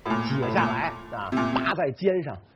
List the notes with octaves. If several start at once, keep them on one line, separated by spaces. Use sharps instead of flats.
A2
A#2
A2
A#2
C3
A#2
C3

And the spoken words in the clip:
解下来啊，搭在肩上。